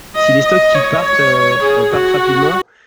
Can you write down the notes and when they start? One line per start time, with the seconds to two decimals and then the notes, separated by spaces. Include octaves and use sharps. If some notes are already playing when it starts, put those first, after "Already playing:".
0.15 D#5
0.45 D#5
0.75 C#5
1.04 C#5
1.63 G#4
1.94 F#4